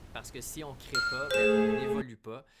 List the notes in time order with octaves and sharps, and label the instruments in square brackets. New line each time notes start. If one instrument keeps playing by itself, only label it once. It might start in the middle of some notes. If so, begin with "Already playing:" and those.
[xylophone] F6
[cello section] A3 G#4 [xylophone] C5 E7